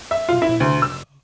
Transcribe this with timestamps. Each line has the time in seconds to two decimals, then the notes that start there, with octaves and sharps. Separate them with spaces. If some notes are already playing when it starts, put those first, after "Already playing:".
0.11 E5
0.29 F4
0.42 E4
0.60 D2
0.82 E6